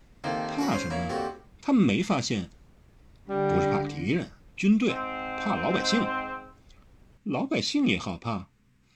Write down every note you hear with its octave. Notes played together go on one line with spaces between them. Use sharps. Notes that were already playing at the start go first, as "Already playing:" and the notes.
C3 D#3 A#3 A4
F#4 A#4 B4
C#4 C5 C6
A#3 E4 C#5
A#1 F2 F#4 G4
D3 G3
G#2 C4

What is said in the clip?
”“怕什么？他们没发现。不是怕敌人、军队，怕老百姓。老百姓也好怕。”